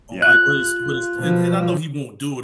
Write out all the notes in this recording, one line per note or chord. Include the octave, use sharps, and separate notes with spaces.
F4 F#6
B2 F3